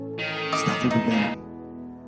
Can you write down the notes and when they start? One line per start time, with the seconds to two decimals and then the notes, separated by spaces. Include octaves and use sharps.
0.19 D#3
0.52 D#5 D6
0.91 D#4
1.11 A#2 C#3